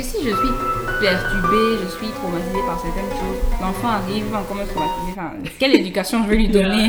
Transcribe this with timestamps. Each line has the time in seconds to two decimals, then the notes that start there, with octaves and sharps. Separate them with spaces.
0.22 A#2
0.32 B2 E6
0.47 C#3
0.60 B2 E6
0.74 A#2
0.88 B2 F#6
1.04 B2 G6
1.16 A#2
1.25 F#6
1.44 B2 D6
1.71 E3
1.99 B3
2.13 C#4
2.27 B3
2.41 B3
2.54 B3 B5
2.87 A#3
2.98 B3
3.11 C#4
3.19 A#3
3.24 B3
3.52 A#3
3.66 G3
3.75 B2
3.79 A#2
3.94 B2
4.08 C#3
4.21 B2
4.49 F#3
4.69 G3
4.77 F#3 A#5